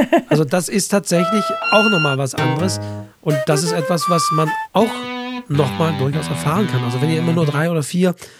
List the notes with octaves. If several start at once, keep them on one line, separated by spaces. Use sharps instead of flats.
E5
F6
D#3
G#2
D#5
G4
A4
C5
D6
A5
B3
G2
E2
B2
D3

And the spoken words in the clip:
Also das ist tatsächlich auch nochmal was anderes. Und das ist etwas, was man auch nochmal durchaus erfahren kann. Also wenn ihr immer nur drei oder vier